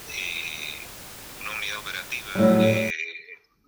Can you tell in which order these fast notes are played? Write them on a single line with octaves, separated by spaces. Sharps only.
G3 A2 F#3